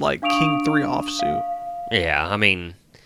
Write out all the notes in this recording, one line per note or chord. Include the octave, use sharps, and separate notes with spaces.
D4 F5 C#6 D#6 D7 F7
F5